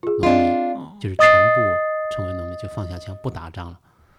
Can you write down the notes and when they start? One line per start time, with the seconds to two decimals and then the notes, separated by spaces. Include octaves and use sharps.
0.03 F4 G#4
0.23 C4 D4 F4 D#5 C6
1.19 D#5 D#6 A6 C7